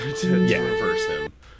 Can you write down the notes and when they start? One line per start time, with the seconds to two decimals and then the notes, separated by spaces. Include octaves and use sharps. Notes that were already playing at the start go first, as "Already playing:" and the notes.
Already playing: A4
0.23 F#3